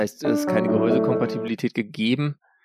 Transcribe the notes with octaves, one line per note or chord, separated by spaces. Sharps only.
D4
F#3
A2
A3
A3